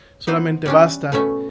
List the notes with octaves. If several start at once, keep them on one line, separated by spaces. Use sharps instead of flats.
B3 D#4 C5
G3 C#4 D4
B2 A3 C#4 E5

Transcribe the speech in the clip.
solamente basta